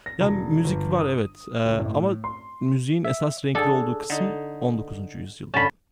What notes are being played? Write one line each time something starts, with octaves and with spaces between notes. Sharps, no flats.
A#6
E1
G1
D#6
C#2
A2
C6
E5
D4 G#4 A4
D3 D#4
D3 C#4 A5 B5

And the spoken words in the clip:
Ya müzik var evet Ee, ama müziğin esas renkli olduğu kısım 19. yüzyılda.